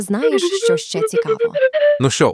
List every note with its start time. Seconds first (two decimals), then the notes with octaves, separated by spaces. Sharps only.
0.22 A#4
0.32 G4
0.41 F4
0.51 G4
0.61 A#4
0.95 G4
1.00 A4
1.14 A#4
1.27 A4
1.39 A#4
1.54 D5
1.60 C5
1.74 D#5
1.80 D5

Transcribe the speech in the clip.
знаєш, що ще цікаво? Ну що,